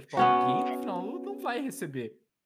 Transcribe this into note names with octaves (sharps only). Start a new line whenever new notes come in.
B3 C#4 F#4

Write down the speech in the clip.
Tipo, alguém no final não vai receber.